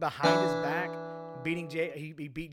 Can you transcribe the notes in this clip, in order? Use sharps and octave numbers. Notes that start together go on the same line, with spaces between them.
E3 D4 E4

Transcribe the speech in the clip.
behind his back, beating he, he beat